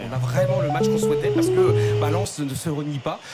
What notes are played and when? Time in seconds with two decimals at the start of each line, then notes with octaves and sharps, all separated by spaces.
0.16 B2
0.37 C#3 C#5
0.49 C#5
0.59 C#3 D5
0.70 F#5
0.80 G#3 A4
1.02 C#3 A4
1.24 B2 G#4
1.36 E4
1.46 B2 F#4
1.57 F#4
1.68 A2 G#4
1.90 A2